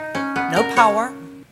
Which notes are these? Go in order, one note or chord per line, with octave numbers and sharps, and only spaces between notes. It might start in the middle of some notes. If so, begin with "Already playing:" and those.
Already playing: D#4
C#4
B3
A#4
C#5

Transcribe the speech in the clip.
no power